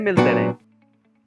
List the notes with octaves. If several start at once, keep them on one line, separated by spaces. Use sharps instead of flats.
A#2 F#3 B3 D4 F#4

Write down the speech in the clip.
मिलते रहें।